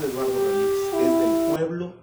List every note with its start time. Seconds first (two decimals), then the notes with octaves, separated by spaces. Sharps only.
0.16 G4
0.93 E4